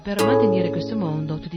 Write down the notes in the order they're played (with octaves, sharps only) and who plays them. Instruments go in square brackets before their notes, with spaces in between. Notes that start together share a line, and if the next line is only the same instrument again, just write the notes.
[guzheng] A2 C#4 G#4 B5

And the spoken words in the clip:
per mantenere questo mondo, tutti